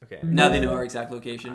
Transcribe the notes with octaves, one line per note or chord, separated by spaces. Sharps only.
E3
F3 F#3 B3 F#4 C5 D#5
B1
C#5